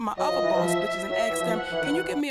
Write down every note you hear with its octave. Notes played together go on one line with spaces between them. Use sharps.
F#3 D#5
F3
E3
F3
E5
F#3 E5
E3
F3
F#5
E3
D#3
E3
E3